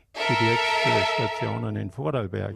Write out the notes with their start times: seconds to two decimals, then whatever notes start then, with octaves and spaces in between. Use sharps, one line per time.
0.17 A4 A#4 E5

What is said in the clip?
Gebirgsstationen in Vorarlberg.